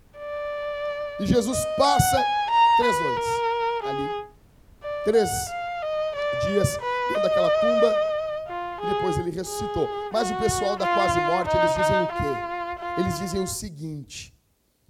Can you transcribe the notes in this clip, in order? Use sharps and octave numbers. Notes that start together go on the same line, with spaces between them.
D5
D#5
F#5
G#5
A#5
B4
A#4
G#4
D5
F#5
F5
D#5
D5
B4
D#5
F4
G#4
G#4
F#4
F4
D#4
D#4
F4
F4